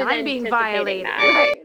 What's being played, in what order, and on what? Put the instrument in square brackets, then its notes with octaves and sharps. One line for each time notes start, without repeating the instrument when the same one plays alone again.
[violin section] D5 [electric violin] D6 C#7